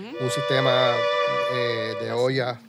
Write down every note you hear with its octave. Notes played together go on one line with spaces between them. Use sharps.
B4 D5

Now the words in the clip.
un sistema eh, de olla,